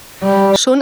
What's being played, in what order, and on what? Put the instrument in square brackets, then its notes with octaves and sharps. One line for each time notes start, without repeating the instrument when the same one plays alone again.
[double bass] G3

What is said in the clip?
Schon